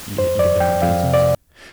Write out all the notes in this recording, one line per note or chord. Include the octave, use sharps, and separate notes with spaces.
F2 C5
F2 D5
F2 G5
F2 F5
C3
D5